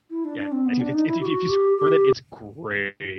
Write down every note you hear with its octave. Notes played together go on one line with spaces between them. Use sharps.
E4
D4
D4
C4
B3
D4
D#4
E4
G4
F#4
G4
G4